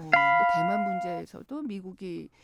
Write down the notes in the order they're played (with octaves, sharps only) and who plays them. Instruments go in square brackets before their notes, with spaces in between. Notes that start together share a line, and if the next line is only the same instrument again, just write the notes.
[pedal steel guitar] F5 B5